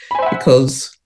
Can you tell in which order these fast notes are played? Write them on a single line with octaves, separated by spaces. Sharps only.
B5 G#5 C5 E5 F#5